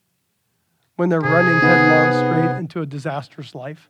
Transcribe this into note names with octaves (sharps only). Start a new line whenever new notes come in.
C3 G#4
B3 D#4